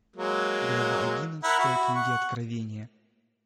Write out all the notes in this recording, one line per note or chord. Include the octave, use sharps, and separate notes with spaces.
F#3 G#3 A#3
E4 A#4 F#5
E4 F#4
F#5 C#6